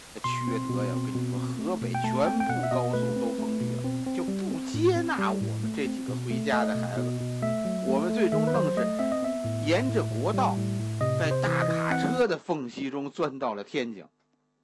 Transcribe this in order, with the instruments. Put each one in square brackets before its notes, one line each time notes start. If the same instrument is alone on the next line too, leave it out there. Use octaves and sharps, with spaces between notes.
[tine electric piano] B2 C6
C4
B2
C4
B2
C4
A3
B2
G5
A3 A5
C4 G5
G5
B2 F#5
E5
B2 D#5
A3 B4
C4
A3
B2
C4
C4
G3
C4
A2
C4
G3
A2
A3
C4
B2
A3
A3 D#5
B2
B2
B2
A3 E5
F#3
A3
A3
D#3 E5
B4
F#3 C5
A3 D#5
C4 E5
D#5
B3 E5
A2
A2
A2
A2
G3
A2
A2
C3 D#5
C3
C5
E3
D#5
E3
C4 F#5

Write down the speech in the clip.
缺德呀！我跟你说，河北全部高速都封闭了，就不接纳我们这几个回家的孩子。我们最终愣是沿着国道，在大卡车的缝隙中钻到了天津。